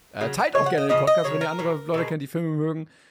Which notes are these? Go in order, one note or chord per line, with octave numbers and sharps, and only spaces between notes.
C#3 F#3
C#3 F3 C#5
F#5
D#5
C#3 F3 D#5
D#5
C#3 F#3 C#5
A#4
B2 F#3
B2 G#3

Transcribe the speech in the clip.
Äh, teilt auch gerne den Podcast, wenn ihr andere Leute kennt, die Filme mögen.